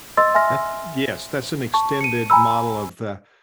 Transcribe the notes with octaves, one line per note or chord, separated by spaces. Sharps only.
D#5 C6 E6 A6
E5 G#5 C6 F6 A#6
A5 C#6
C#7 D#7
G#5 A#5 B5 E6